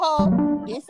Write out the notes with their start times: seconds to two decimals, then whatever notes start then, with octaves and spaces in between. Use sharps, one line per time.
0.19 G3
0.25 F#3
0.32 A#3
0.38 D4